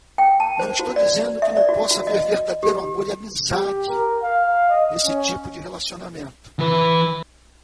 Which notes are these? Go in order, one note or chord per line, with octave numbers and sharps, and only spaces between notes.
G5
A5
C5
F#4
D5
E5
D5
F#4
F#4
D#5
G4
G4
A#4
F5
D#5
C#4
E3 B4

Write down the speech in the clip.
Não estou dizendo que não possa haver verdadeiro amor e amizade nesse tipo de relacionamento.